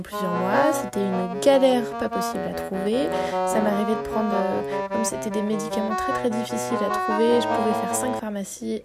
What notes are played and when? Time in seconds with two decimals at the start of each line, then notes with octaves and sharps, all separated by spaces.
0.12 G#3
0.32 B2
0.52 C#4
0.72 B2
0.92 B2
1.12 A#3
1.32 C#3
1.51 F#3
1.71 C#3
1.92 A#3
2.11 A#3
2.32 E2
2.51 E2
2.72 E2
2.91 E2
3.10 F#3
3.31 F#3
3.50 D#2
3.71 A#3
3.91 C#3
4.10 A#3
4.30 F#3
4.50 C#3
4.70 G3
4.90 G3
5.10 C3
5.30 G3
5.50 D#3
5.70 G3
5.89 F#4
6.10 B2
6.30 B2
6.49 B2
6.69 G#3
6.89 F#4
7.09 D#4
7.29 A2
7.49 A#3
7.69 A2
7.89 A2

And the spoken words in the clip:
plusieurs mois. C'était une galère pas possible à trouver. Ça m'arrivait de prendre, euh, comme c'était des médicaments très très difficiles à trouver, je pouvais faire 5 pharmacies